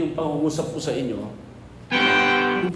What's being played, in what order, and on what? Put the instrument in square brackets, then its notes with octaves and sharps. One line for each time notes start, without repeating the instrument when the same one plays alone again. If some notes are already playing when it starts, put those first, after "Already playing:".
[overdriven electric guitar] G3 B3 [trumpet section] C5 F#5 G5